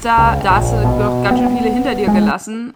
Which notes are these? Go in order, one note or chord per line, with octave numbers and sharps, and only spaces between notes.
C#2
A#1
B2
B3
G#3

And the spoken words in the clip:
Da hast du noch ganz schön viele hinter dir gelassen.